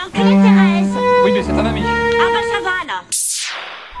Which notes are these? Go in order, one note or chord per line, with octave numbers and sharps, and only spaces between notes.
G3
B4
D2
A#4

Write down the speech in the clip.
enculer Thérèse. Oui, mais c'est un ami. Ah bah ça va alors.